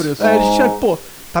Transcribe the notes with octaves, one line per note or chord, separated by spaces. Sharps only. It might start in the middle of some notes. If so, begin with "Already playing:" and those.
G#2